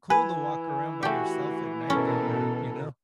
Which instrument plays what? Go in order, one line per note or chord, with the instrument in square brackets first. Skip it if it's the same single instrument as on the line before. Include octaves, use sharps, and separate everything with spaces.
[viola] E3 [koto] B4 [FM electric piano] G#5
[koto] A3 G4 [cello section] F#4
[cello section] B2 A4 A#4 [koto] C#4